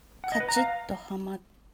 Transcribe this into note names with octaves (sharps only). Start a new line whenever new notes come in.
F#5
D#5
B4
A#5
F5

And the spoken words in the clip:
カチッとはまっ